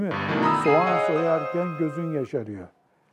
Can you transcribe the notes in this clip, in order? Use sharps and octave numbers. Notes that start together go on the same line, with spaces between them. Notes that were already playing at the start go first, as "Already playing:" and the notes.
G1 G2
B2 D#3 E3 A3 D4
A#5 B5 D#6 E6
G#4 G#5 C7 D#7
C#5 D#5 F5 F#5
C5 D#6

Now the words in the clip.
mi? Soğan soyarken gözün yaşarıyor.